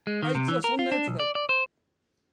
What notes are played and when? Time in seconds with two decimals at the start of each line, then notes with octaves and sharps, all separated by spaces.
0.07 G#3
0.23 D#3
0.35 C3
0.48 E3
0.64 A#4
0.79 F4
0.92 D4
1.08 B1
1.20 D5
1.35 D5
1.49 C5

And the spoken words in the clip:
あいつはそんなやつだって